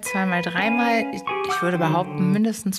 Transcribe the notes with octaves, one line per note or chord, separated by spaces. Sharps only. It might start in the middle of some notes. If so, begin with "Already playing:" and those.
B4
C#4 B4 F5 G#5
G4 G#4 C#6
F#5 D6 E6 G6
D3 D#3 F#3 C5 G5
D3